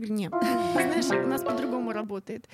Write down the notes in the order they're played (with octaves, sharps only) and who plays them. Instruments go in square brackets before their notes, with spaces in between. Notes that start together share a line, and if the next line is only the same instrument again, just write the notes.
[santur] E4 F4 D5
[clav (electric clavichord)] C4 E4 F#4 [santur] D5
[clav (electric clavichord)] C3 G3
[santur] A4 [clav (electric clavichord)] C#5 E5